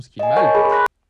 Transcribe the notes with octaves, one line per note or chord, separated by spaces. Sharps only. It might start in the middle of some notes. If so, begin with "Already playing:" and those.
D#5 G#5
A#4 C#5 G#5 A5 C#6 G6
G#4 B5
B5 C6 F#6 A#6